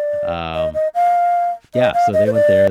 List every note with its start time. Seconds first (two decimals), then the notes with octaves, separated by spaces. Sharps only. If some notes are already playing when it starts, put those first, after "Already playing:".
Already playing: D5
0.55 D#5
0.74 D#5
0.95 F5
1.75 D#5
1.94 F5
2.14 D#5
2.26 C5
2.34 D5